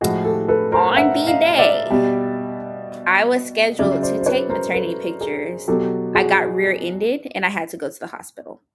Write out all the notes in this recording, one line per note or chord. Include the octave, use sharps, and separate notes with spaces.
A2 F3 G#3 F#4 G#4
G4 A4
A4 B4
A#4 C5
E5 F#5
D#5 F5
D5 E5
B2 G3
C#3 F#3 D5 E5
C5 D5
C5
B4 C#5
A#4 C5
A4 B4
G#4 A#4
B2 F#3 G4 A4
F#4 G#4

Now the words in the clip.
mm. on the day I was scheduled to take maternity pictures. I got rear ended and I had to go to the hospital.